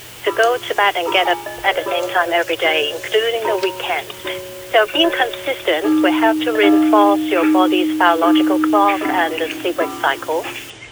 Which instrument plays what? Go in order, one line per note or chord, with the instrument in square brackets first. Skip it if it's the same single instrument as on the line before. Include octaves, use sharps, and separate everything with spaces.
[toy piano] F4 G#4 B4
F4 G#4 B4 A#5
G#5
D#5
C#5
D#5
F4 G#4 B4 C#5
F#4 C#5 D#5
F#4 C#5 A#5
F#4 C#5
C#5
F#4 C#5 D#5
D#4 G#4 B4
D#5
D#4 G#4 B4 F5
D#4 G#4 B4
D#4 G#4 B4
C#4 F4 G#4 B4 D#5
C#4 F4 G#4 B4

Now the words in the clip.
To go to bed and get up at the same time every day, including the weekends. So being consistent will help to reinforce your body's biological clock and the sleep wake cycle.